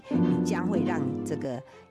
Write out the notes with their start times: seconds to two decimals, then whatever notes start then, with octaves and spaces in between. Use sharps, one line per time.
0.11 F#2 F3 B3 D4
0.73 G#2 G#3 B3 F4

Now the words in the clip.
你将会让这个